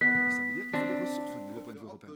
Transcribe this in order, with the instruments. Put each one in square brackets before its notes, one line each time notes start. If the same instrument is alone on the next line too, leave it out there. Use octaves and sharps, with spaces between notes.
[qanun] B3 [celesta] B6
[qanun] C4 D4